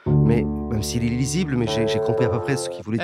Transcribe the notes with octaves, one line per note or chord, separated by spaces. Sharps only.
D2
A2
F2